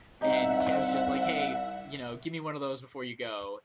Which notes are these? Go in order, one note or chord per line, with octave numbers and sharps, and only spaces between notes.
C2 C4 D#4 G4 E5 F#5